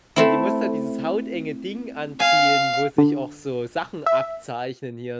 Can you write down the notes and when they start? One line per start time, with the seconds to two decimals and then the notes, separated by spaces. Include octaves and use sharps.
0.16 A3 C4 E4
2.20 F5 G#5
2.98 D3
4.06 E5